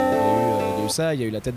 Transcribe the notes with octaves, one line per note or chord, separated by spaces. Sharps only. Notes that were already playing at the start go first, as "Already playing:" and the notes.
Already playing: C4 D4
A3
A3
A3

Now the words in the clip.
Il y, a eu, il y a eu ça, il y a eu la tête